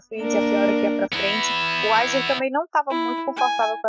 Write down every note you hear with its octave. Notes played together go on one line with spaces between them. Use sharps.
A#3 D4 A#4
B3 E4
E4
G#5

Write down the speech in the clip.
frente, a Fiora que ia para frente. O Weiser também não estava muito confortável com